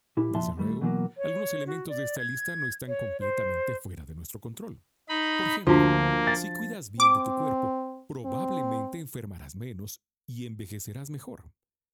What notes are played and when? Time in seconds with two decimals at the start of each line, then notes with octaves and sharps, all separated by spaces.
0.17 A#2 E4 G4
0.35 C2 A#2 F3 E5 A5 C6
0.57 D#2 G3 A3
0.81 B2 E3 F#3 A#3
1.18 C#5
1.67 F#4
1.89 D5
2.18 G#6
2.88 C#5
3.20 C5
5.09 D#4 B5
5.67 D2 F3 A#3 D4 F#4
6.27 A6
7.00 C4 D6
8.25 C4